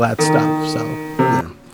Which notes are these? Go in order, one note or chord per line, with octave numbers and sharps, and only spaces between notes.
D#3
C3